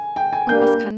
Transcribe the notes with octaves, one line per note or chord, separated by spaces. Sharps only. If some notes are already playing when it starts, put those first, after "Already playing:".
Already playing: G#5
G5
G#5
G2 G3 A#3 G6